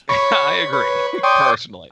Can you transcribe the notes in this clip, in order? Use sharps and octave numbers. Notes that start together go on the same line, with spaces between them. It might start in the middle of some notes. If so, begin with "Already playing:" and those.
C#5 B5 C#6
C#5
B4 C#5
C#5 D5 G5 C6 D#6